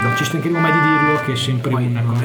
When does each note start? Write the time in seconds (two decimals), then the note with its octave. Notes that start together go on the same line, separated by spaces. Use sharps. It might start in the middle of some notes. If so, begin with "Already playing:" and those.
Already playing: G4
0.54 D4